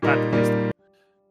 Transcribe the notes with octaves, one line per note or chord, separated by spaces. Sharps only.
A#2 G3 A#3 D#4
A#2 G3 A#3 D#4